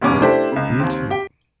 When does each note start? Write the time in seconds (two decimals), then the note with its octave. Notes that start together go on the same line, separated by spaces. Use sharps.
0.01 F1 D#2 B3 C#4 D6
0.21 A3 D4 E4 G4 C5
0.52 C#2 C#3
0.80 D#2 C4
1.10 G4 G5